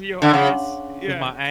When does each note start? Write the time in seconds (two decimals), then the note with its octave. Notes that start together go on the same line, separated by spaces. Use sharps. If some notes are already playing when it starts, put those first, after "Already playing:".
0.22 D3
0.33 C#3